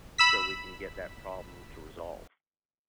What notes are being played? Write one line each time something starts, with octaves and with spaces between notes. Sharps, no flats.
B5 E6 B6